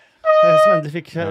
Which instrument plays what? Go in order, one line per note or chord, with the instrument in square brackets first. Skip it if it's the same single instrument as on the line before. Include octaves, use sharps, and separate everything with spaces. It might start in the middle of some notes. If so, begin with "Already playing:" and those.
[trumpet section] D#5